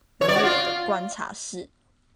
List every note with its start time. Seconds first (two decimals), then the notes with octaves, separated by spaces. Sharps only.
0.21 C#5
0.28 D5
0.36 F#4
0.43 F4